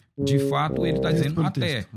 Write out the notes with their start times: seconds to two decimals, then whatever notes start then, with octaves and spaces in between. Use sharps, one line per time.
0.18 C#3
0.69 C2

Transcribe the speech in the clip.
de fato, ele está dizendo até texto.